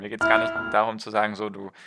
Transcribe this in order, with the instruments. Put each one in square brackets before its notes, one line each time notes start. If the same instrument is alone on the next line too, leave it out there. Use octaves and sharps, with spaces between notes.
[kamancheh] E4 [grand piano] F6
[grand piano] F6